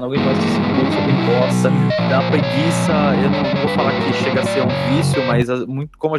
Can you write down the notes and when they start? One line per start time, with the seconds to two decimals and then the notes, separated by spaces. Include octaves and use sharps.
0.17 G2 E3 G#3 B3
0.40 A#3
0.62 B3
0.74 C#4
0.84 C#4
0.91 D#4
0.96 D4
1.07 B2 F#3 D#4
1.18 E4
1.30 A#4
1.41 D5
1.90 D#5
1.98 A#2 F3 D5
2.09 C#5
2.20 C5
2.32 C5
2.39 D5
2.43 C#5
2.88 F2 D3 G3
3.33 C#5
3.44 D5
3.56 C#5
3.67 B4
3.78 A2 F#3 B4
3.90 B4
4.01 A#4
4.12 B4
4.23 C5
4.36 C#5
4.46 D5
4.69 F#2 C#3 C#5
5.14 C5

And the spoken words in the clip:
não aguento mais Facebook, só tem bosta Sim. dá preguiça. Eu não, não vou falar que chega a ser um vício, mas muito, como a